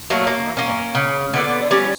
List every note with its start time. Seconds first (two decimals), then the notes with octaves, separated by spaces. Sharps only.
0.10 F#3 A3 A#3
0.27 A#3
0.57 A#3 C#4
0.95 C#3
1.33 D3 B3 D5
1.71 G3 C#4